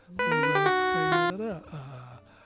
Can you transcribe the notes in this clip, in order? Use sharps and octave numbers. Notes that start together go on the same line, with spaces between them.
B4
A#4
B4
G4
F#4
F4